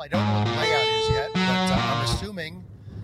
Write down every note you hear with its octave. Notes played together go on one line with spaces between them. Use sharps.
G#2
A#2
A4
F#3
A#2